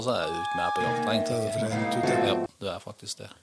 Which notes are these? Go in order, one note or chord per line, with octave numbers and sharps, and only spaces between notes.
G#5 D6
D#3 A#3
E5
A2 G3 B3 D#4 F5
G#2 F3 A3 B3 C4 F#4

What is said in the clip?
så er du ikke med på jakta, egentlig. er for sent ut, ja. Ja, det er faktisk det.